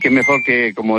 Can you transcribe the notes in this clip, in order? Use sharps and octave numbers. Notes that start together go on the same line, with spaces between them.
C#7
C7
C7
D7